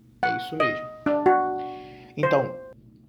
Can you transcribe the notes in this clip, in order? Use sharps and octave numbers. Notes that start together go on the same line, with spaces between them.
F#5
D#5
D4
F#4
C5